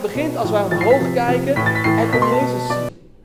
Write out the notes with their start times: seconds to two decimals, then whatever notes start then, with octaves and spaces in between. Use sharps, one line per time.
0.15 B2
0.43 A2 F3
0.71 A2 F3 A6
0.81 C7
0.90 B6
0.99 C3 F3
1.28 C3 F3
1.56 A2 E3 B6
1.66 A6
1.75 B6
1.84 A2 E3 C7
2.13 B2 B6
2.22 C6
2.32 A5
2.41 B2
2.70 B2 D5